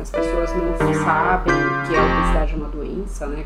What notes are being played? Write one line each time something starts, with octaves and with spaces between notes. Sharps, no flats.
E4 B4 D5
G2 D#3 G4
C#3 F4 D6 G6 B6
F2 G4 C#6 A#6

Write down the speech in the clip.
As pessoas não sabem que a obesidade é uma doença, né?